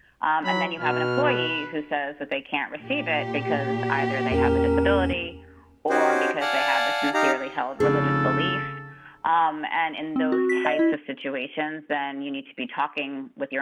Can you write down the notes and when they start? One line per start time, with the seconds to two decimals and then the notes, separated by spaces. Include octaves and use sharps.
0.44 F#3 B5
0.79 B2 F6
1.24 B4
2.82 A#2 G4
4.31 E2 C#4 A#4
5.90 C#4 D#4 F#4 G4 C5
6.41 D5 F5 F#5 G#5 A5
7.14 D#4 G4 F5 A#5
7.80 F1 C#3 G#4 A4
10.16 C4
10.32 F#4
10.49 B6
10.65 D#5
10.79 E4